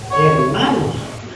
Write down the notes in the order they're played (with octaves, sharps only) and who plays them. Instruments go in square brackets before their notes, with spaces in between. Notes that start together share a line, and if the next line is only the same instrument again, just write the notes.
[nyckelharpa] C#5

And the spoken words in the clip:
hermanos